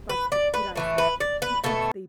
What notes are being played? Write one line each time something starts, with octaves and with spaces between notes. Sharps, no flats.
B4
D5
B4
A2 E3 A3
B4
D5
B4
B2 A3 A4